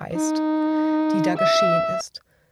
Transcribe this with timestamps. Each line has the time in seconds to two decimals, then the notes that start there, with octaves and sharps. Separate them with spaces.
0.14 D#4
1.38 E5